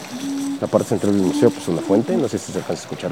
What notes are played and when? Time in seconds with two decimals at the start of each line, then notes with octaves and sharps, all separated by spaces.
0.11 B3
0.20 C#4
1.21 C#4
1.32 D4
1.79 E4
1.87 D4
2.10 A#3